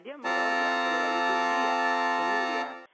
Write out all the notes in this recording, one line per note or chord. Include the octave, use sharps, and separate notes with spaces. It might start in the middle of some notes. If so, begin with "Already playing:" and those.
C4 F4 A4 D5 A5 A#5